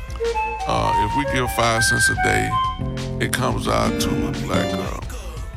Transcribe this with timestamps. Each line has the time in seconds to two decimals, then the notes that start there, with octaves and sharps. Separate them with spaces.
0.20 A#4
0.34 A5
0.59 G5
0.83 A#5
1.07 A#5
1.24 C#5
1.45 G5
1.77 G6
2.17 F#5
2.51 C6
2.79 F1 C3
3.85 A#3 D4
4.04 F1 C#3
4.54 F#2 G3 D5 F5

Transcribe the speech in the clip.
Uh, if we give five cents a day, it comes out to like uh,